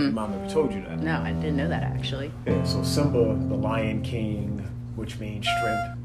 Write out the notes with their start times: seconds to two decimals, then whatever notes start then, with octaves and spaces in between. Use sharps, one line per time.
0.22 G3
0.86 E2
1.73 C2
2.48 F2 C3
5.47 F5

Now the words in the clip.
Hmm. your mom ever told you that. No, I didn't know that actually. Yeah, so Simba, the Lion King, which means strength,